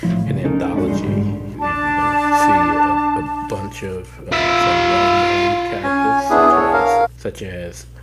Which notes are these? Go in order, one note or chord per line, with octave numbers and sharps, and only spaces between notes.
A2 F3 E4
C#3
C#4 D#4 A4 A#4
D2 G#2 D3 G3 D4 F#4
E2 G3 G#3 D#4 C6
G#2 D3 G3
D4 A5
F4 E5
C#4 G#5
B3 D4 E4 G#4
C#5
A#4 F5